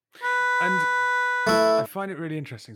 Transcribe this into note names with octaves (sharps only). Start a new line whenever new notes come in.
B4
A3 E4